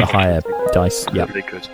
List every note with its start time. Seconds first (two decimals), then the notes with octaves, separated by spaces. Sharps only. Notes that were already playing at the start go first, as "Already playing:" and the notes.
0.45 A#4
0.52 G#5
0.59 B4
0.66 D#5
0.73 A#4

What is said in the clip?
a higher dice. Yeah, they could.